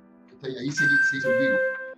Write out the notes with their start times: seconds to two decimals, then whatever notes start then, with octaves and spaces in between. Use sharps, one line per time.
0.78 G6
1.24 C5